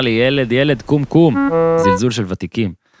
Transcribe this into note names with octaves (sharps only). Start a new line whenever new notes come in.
C#4
E3
B4